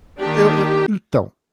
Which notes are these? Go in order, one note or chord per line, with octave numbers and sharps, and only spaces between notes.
D#3 A#3 D4 G4